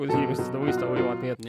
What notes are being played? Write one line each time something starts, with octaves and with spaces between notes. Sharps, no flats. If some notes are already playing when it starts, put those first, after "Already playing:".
B2 F#3 A4
B2 F#3
F4
B2 F#3 F#4
F4
D4
B2 F#3 F4